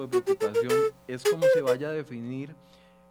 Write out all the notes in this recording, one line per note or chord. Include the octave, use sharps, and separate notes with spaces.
F#4
G4
A4
A#4
A4
G#4
C5
B4
B4